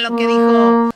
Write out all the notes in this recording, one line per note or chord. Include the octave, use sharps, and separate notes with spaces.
A#3